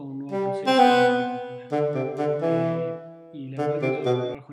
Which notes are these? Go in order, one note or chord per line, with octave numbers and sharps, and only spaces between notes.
G3
C4
B3
D3
C3
D3
E3
D3
C3
B2